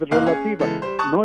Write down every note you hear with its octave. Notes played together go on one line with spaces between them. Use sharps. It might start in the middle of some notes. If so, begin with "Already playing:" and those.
F1 A#3 D#5 F5 F#6
C#4 G#4
C#3 E3 G#3 B3 A4
G3 C5
A5 C#6 D#6 F#6